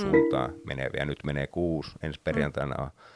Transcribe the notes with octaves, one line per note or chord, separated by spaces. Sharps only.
D4 E4 A#4 B6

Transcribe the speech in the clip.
suuntaan meneviä. Nyt menee kuusi, ensi perjantaina on